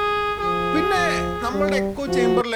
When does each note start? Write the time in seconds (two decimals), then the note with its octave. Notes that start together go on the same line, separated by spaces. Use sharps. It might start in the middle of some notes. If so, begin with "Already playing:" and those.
Already playing: G#4
0.41 F3 G#4
0.96 F3
1.52 G3
2.07 F3 F#4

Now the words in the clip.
പിന്നെ നമ്മളുടെ എക്കോ ചേമ്പറിൽ